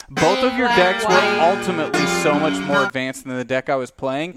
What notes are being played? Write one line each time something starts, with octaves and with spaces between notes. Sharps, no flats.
B3 C4 C5
G3 A#3
A#2 G3 G#4
F2 G3 F4
F#2
G3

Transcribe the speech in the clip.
Both of your black, decks white. were ultimately so much more advanced than the deck I was playing.